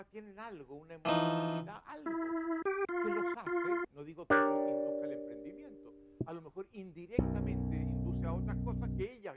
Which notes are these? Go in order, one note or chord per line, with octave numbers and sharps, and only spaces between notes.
E3 F3 D#4
E4
G4
F4
F4
D4 G4 A#4 C#5 D5
B1 F#2